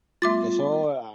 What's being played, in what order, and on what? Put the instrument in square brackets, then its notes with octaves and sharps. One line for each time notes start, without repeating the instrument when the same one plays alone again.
[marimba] G3 A3 B3 [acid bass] F4 [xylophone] E5 D6 A6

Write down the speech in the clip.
Que eso,